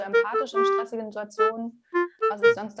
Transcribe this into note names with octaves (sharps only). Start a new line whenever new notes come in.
A#4
A4
G4
A4
F4
A4
A#4